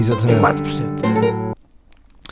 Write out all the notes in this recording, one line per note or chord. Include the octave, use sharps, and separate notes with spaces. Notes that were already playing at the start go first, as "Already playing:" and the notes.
Already playing: A2
C5
F#2 D3 G3 A#4
A2 F#3 C5
A4
A#4